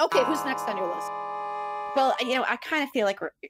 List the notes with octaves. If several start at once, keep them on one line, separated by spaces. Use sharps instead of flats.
G#2 E3 G#4 D5 B5 C6